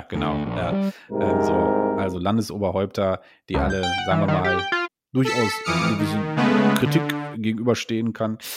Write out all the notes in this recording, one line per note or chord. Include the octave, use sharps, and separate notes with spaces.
D2
A#1
G3
C2 G#2 C3 A#4
C#2
G6
G5
F#5
E3
D#3
G4
G5
F4
A4 E6 B6 C#7
F2 E3 D6 D#6 F6 C#7
D#3
C#3 G#3 A3 B3 B4
D3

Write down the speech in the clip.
genau, ja. Ähm, so. Also Landesoberhäupter, die alle, sagen wir mal, durchaus gewisse Kritik gegenüberstehen kann,